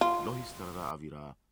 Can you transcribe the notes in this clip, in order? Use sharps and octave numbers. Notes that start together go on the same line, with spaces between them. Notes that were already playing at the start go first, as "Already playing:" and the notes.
F4